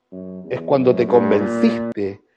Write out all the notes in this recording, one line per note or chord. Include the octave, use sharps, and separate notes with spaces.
F#2
E2
F#2
G2
A#2